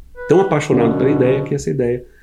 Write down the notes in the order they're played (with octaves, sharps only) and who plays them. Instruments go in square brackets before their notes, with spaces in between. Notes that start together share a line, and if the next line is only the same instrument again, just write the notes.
[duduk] B4
[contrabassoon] F#2 [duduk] B2 [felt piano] D3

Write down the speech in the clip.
Tão apaixonado pela ideia que essa ideia